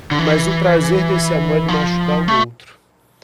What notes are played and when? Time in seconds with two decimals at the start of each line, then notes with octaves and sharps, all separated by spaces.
0.11 D3
0.19 E3
1.68 F3
2.28 A3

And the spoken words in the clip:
mas o prazer desse amor é de machucar o outro,